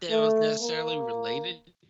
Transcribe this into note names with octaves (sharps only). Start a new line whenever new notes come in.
A3
A#3